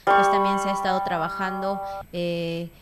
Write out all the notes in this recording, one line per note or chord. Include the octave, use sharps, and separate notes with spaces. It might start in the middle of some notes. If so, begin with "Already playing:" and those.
G3 C#6